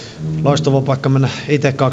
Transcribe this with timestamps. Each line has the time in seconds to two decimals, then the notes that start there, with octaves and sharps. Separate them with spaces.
0.16 D#2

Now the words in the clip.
loistava paikka mennä itse